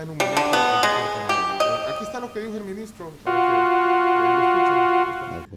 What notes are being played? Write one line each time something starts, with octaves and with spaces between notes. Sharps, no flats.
G3
D3
B3
G#3
G4
D#5
F4 F#4